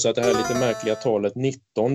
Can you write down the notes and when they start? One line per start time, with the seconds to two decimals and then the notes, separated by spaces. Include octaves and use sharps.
0.23 G4
0.34 B3
0.44 F4
0.55 A3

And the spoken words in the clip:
så att det här lite märkliga talet 19